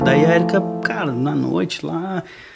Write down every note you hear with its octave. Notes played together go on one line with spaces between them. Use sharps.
E3 F3 A3